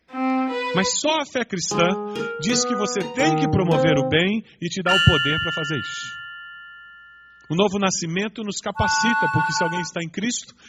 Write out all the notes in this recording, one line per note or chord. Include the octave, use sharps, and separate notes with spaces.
C4
B4
G#3
A#4
B3
A#5
D#3
C4
F6 A6 F7 F#7
A5 C#6 F#6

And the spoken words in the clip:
Mas só a fé cristã diz que você tem que promover o bem e te dá o poder para fazer isso. O novo nascimento nos capacita, porque se alguém está em Cristo,